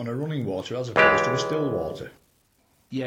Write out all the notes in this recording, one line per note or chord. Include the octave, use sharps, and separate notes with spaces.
C#2 E3 G#3 G4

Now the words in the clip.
on a running water as opposed to a still water. Yeah,